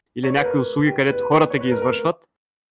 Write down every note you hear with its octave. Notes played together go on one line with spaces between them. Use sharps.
C#5
B4
A#4
G4
B4
C#5
B4
A#4
A#4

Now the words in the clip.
или някакви услуги, където хората ги извършват,